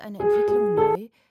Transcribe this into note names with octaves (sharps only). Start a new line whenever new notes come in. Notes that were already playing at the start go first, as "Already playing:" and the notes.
G#4
G#4
A4